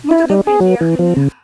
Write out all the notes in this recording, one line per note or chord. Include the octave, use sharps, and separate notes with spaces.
E4
G3
G#4
F#3
E3
F3
C#3